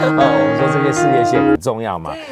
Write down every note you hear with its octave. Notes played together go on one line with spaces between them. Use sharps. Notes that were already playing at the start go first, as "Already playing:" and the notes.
Already playing: D#3 D#4
C#4
D#3
F4
C#3 D#4 G#4